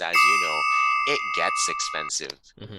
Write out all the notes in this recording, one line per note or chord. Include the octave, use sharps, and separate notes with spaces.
D6 D#6 C7 C#7 E7